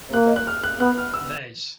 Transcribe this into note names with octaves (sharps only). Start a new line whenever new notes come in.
A#3 F#6
F#6
F6
F#6
B3 F#6
F6
E6